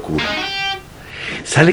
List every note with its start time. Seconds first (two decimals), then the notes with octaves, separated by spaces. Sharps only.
0.19 A#3
0.25 G#3
0.31 D#4
0.37 F#4
0.43 G4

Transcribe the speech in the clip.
cura. Sale